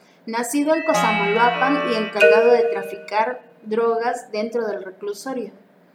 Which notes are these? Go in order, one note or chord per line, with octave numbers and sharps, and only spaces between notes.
A#6 B6 E7
F3 G#4
A3 G6 B6 F#7
D4 A4 D5 D#7
A#4 D#5 F#6 D#7 F7